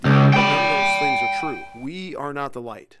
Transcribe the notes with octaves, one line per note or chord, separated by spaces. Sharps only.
C#2
G5 B5